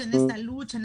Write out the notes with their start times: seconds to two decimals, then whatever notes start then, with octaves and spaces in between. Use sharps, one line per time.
0.13 C3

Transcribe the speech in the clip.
en esta lucha, en